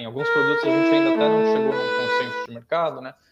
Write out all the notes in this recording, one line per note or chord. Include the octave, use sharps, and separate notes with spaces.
A#4
E4
A3
B4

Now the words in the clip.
Em alguns produtos a gente ainda até não chegou num consenso de mercado, né?